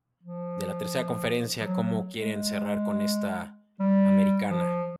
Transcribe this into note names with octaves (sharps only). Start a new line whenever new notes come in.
F3
F3
F#3
F#3
G#3
G3
F3